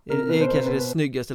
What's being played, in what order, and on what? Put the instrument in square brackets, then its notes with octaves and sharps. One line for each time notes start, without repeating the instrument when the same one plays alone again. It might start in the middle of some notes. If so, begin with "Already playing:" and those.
[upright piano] C3 A#4
B2 B4
C5
C4
B4
B2 B4